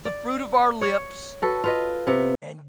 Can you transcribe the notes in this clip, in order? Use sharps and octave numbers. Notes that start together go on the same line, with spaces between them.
D5
C#5
F#4 A4 B4
F4 B4 D#5
C3 B3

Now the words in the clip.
the fruit of our lips and